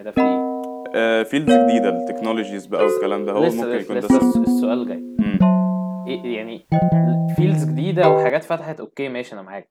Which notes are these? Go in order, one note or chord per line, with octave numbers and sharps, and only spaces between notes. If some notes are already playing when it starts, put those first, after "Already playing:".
C4 A#4 D#5 F#5 B5
B3 A#4 C#5 F5
F#4 A4 C5
C4 F4 G#4 C5
B3
A#3
B3
A3
G#3
G3
F#3 C5 E5 A5 C6
E3 C5 D#5 G5
F3
E3
D#3
G4 B4 D#5 G5 B5